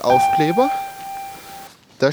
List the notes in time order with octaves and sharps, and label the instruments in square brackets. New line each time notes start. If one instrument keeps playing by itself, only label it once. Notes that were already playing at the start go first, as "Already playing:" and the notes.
[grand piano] G5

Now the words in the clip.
Aufkleber. Da